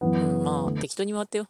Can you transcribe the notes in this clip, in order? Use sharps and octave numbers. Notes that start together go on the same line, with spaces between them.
F#2 E3 B3
D3 A3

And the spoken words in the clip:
うん、まあ、適当に回ってよ。